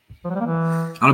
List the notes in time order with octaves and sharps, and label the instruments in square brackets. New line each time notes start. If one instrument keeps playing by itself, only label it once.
[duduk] F3
F#3
G3
A#3
E3